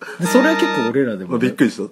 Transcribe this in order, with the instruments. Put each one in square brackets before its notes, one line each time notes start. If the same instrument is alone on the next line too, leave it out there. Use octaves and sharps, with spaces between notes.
[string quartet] G3 D#4 A#6 [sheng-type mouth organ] A#4 A5 D#6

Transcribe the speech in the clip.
でそれは結構俺らでも、まあびっくりした。